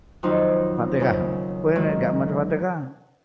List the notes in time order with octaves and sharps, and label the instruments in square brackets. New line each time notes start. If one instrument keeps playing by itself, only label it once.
[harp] F2 D#3 F#3 C4 D#4
D#2 C#3 F#3
G#2 D#3 F#3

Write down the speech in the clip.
Fatihah. Kowe nek gak maca Fatihah